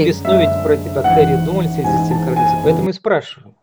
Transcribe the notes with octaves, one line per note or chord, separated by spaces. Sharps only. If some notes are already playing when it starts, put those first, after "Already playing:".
Already playing: F#2 D3 G#3 D4
F#2 D3 G#3 D4 E5
A1 G#2 E3 F#5
A1 G#2 E3 G#5
A5
G#5
C#3 E3 B3 D4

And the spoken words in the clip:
Мы весну ведь про эти бактерии думали в связи с этим коронавирусом, поэтому и спрашиваю.